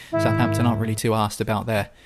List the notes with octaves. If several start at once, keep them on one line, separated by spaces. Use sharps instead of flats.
G#2 D#3 E4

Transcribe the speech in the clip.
Southampton aren't really too asked about their